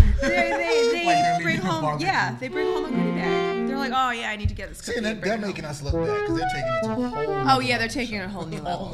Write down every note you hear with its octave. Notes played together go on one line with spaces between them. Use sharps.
C#5
A#4
F5
F#4 A4
F3 A#3 C4
F4 G4
A#3
E3
G#4
E4
F#5
E5
A3
B3
A4
G4
C4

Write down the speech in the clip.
They, they, they Like bring home. barbecue. Yeah, they bring home a goodie bag. They're like, oh yeah, I need to get this See, cookie. and they're, they're it home." making us look bad because they're taking it to a whole. Oh yeah, they're taking it a whole new Whole level.